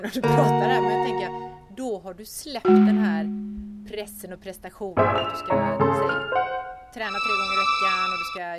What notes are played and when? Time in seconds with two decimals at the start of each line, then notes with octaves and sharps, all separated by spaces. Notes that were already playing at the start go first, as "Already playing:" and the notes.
0.24 D3 A#3 F#4 F#5 A#5
2.65 G#3 F#4
4.97 A#1 G#4 C5 E5
5.15 E6 F7
5.50 C2 G#3 C#5 A#5
5.80 C#3 G#4 A4 C6
6.09 F6
6.32 C5 F#5
7.06 D6 E6